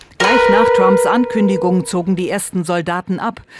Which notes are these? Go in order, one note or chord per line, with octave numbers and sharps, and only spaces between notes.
A#4 B4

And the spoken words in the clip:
Gleich nach Trumps Ankündigung zogen die ersten Soldaten ab.